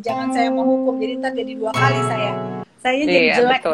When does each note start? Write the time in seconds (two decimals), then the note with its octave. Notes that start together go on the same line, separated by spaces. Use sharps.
0.09 C4
1.74 B2 D3 F#3 G#4 E5 C#6